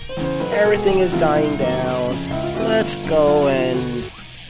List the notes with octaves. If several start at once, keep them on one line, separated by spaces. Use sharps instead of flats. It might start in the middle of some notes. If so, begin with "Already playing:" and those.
C5
E2 C#3
C5
B1 B4
A#4
B2 G#3 A4
G#4
E1 G4
F#4
E2 C3 F3 F4
E4
C2
C3 D#3 F#3 A#3
G1
F2 C#3
C#2 E4
F4
C3 E3 A3 F#4
F4
G1
F#2 D3
F#2 F4
F#4
D3 F3
F4
D2 F#4